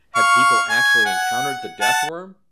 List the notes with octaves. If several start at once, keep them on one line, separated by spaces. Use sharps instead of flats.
F5 C#6
G#5
F#5
F#5 A5